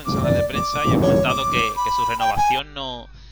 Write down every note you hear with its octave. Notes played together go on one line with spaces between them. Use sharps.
D6
D5
D6
C#5
D6
B5
G5
G#5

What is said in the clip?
En salas de prensa y ha comentado que, que su renovación no,